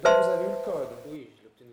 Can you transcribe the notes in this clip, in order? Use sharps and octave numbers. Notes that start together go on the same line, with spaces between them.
B4 C5 E5 A5 C6